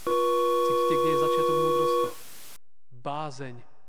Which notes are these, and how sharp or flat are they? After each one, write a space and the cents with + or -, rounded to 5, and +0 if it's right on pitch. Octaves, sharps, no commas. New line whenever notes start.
F4 +0 B4 -30 C#6 +10